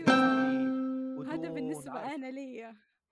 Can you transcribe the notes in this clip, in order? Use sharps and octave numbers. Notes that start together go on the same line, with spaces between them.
C4 G5